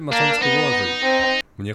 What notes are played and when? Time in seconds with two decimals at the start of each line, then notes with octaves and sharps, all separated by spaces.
0.11 A#3 D4
0.41 B3 D#4
1.03 C4